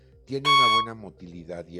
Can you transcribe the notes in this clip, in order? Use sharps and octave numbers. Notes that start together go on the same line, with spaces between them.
C#6